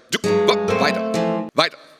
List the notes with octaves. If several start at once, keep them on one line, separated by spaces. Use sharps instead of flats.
G2 F#3 G#3
A3 A#3 C4
E3 F3